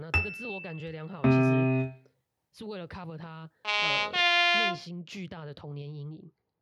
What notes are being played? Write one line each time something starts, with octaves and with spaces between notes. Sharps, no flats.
E7
C3
G#3
F4